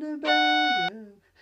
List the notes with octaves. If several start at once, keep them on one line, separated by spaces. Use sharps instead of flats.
F#5